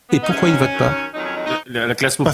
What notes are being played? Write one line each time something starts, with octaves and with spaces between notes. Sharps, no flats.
B3
D#4
G#2 D#3 F#3 C#4
F#2 D#3 F#3
F2 D#3 F#3 D#4
C#4
D#4
D#4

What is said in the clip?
Et pourquoi ils votent pas? La, classe populaire.